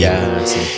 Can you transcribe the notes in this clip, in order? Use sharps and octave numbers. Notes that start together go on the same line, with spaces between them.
A#2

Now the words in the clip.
Ya, sí.